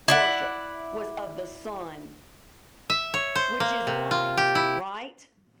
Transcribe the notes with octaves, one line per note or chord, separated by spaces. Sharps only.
E4 D5 F#5
E5
C#5
C5
A#3
C3
F4
G4
E4